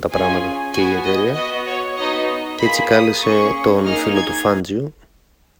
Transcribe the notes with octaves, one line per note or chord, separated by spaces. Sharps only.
C#4 F4 G#4 G#5
B3 F#4 G#5
D#5
B3 F#4 D#5
C#5
B3 D#4 F#4 D#5
A#3 F4 G#4 B5
D#6
A#3 C#4 G#4 C#6
A#3 D#4 G#4 F6
G#6